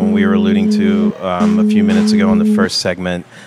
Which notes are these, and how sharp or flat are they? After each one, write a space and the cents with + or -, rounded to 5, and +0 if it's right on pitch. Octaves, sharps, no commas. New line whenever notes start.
G#3 +30
G#3 +40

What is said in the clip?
when we were alluding to um, a few minutes ago on the first segment,